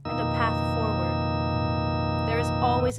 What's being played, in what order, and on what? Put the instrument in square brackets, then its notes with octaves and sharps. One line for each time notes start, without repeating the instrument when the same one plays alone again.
[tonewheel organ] F2 B2 D#3 A#3 D#4 E6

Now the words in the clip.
and a path forward. There is always